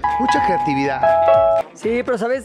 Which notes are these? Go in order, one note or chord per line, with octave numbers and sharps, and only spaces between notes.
G#5 B5
G#5 B5
E5 G#5
C#5 E5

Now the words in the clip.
mucha creatividad Sí, pero ¿sabes?